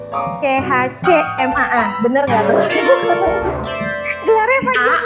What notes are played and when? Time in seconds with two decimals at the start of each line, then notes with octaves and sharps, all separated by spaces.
0.12 C#5 F5 G#5 A#5 D6 D#6
0.58 C2 F#4
1.04 F#5 G5 C#6 D#6 F6 F#6
1.38 F5 A5
1.76 A#5 B5 E6 B6
2.27 C#3 G3
2.69 F4 A4 A#4 D5 A5 C#6
3.42 D2 C3
3.64 C5 D5 E5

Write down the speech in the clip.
CHCMAA. Bener nggak tuh? Gelarnya panjang